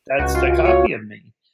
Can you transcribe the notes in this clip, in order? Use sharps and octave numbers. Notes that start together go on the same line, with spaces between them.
C#2 F#4
C#2 F4
C#2
C#5